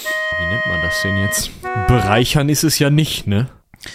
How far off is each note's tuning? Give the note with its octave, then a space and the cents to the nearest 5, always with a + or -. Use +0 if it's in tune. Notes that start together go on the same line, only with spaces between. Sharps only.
D#5 +10 C6 +0
B3 +0 F#4 +0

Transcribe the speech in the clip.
wie nennt man das denn jetzt? Bereichern ist es ja nicht, ne?